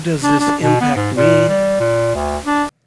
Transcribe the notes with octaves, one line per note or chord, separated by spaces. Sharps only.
D4
D4
B2
B3
G#2
A#2
G3
A#2
D2
D4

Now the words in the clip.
does this impact me